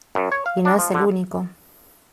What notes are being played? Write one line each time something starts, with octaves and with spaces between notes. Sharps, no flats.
F#2
C#5
F5
D4
F3
D3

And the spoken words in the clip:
y no es el único,